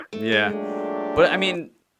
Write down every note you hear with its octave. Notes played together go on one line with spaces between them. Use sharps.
A3
G#3
A#2 F#3 A3 D4 G4